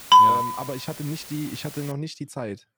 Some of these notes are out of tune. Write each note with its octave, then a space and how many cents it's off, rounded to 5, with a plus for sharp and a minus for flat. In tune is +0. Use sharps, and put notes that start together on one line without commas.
B5 +25